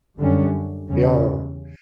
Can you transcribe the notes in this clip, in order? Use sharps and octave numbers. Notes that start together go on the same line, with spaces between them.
F#2 D3 G3 C#4
E2 C#3 G3 C#4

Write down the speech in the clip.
Ja,